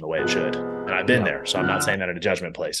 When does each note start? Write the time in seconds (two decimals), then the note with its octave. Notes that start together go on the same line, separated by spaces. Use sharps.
0.18 C2 C3 F3 G#3 B3 F#6
0.87 E6
1.56 F#2 D3 F3 F#6
1.63 F6
1.70 E6
1.78 F6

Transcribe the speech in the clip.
the way it should. And I've been yeah. there. So I'm not saying that in a judgment place.